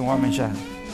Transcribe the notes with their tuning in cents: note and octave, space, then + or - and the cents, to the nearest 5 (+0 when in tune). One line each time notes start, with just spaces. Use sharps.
F#3 +40 C#4 +0